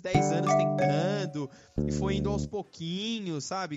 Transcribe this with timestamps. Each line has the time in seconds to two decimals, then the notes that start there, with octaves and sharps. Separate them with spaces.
0.14 D3 G3 F#5
0.47 E5 F#5 D6
0.79 C#5 F#5
1.78 D2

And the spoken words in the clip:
10 anos tentando, e foi indo aos pouquinhos, sabe?